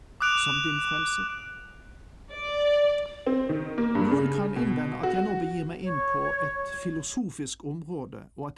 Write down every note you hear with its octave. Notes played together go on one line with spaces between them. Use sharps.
D6 D#6 F#6 D7 F7
D5
C4
D#3
A#3
G2
C#3
B2
F#4
C#5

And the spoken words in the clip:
som din frelser? Noen kan innvende at jeg nå begir meg inn på et filosofisk område, og at